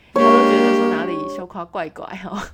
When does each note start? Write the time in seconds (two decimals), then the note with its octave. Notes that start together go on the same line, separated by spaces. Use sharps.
0.16 G#3 A#3 D4 G4 C#5